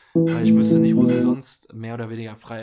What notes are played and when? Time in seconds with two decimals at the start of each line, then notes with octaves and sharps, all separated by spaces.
0.15 E3
0.42 A2
0.70 E3
0.97 B2